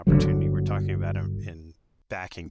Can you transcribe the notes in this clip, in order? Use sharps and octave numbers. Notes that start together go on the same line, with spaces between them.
G1 D#2 D3 F#3